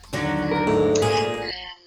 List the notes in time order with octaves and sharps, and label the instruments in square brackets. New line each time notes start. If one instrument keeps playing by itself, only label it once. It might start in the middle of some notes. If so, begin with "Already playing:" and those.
[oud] D#2 D3 F#3
[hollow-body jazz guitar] A#4
[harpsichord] G#2 [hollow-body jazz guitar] A3
[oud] A#2 [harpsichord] G#4